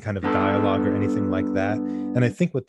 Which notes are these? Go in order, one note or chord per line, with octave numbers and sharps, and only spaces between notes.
G2 B3 A4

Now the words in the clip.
kind of dialogue or anything like that. And i think what